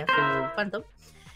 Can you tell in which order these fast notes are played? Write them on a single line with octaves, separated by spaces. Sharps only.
C5 A#4 E4 E5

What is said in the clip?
a su Phantom,